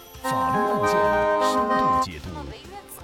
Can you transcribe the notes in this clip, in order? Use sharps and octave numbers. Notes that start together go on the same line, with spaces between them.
C4 A#5
G#3 G#5
D#4 G5
G#3 G5
C4 D#5
C4 D#5